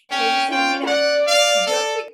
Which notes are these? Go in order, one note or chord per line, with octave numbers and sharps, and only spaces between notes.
C#4 G5
C#4 F4 G5
D5 F#5
F5
A4